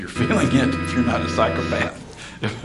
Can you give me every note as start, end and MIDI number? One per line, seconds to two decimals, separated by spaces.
0.16 1.87 41
0.16 1.87 51
0.16 1.87 59
0.16 1.87 64
0.16 1.87 87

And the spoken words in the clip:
you're feeling it, if you're not a psychopath. If